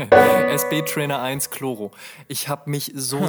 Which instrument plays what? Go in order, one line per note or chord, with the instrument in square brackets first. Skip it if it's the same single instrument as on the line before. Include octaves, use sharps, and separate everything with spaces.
[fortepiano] B3 C#5 D5 F#5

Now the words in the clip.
SB Trainer 1 Chloro. Ich habe mich so ha.